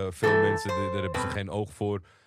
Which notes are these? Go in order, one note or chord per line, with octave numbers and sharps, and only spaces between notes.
C3 E3 A3 A4
C5
B2 G3 C4 B4